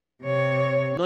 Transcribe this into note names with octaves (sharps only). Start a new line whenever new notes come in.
C3 C#5